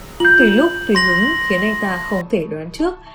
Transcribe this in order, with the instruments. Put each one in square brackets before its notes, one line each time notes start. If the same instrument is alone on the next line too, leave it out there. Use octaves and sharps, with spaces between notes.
[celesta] F4 G6 [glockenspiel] F#7
[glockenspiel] C6 A#6 F#7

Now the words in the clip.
Tùy lúc, tùy hứng khiến anh ta không thể đoán trước